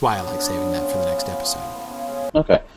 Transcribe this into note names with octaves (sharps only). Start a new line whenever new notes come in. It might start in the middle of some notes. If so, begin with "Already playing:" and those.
F#3 B3 D4
D3
F#3 B3 D4
G#2
F#3 C#4 F4
G#2
F#3 C#4 F4
A2
F3 B3
A2
F3 B3
C#3
G#3 C#4 G#4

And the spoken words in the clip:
why I like saving that for the next episode. Okay.